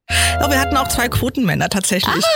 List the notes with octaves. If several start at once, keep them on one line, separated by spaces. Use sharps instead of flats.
E2 F5
D2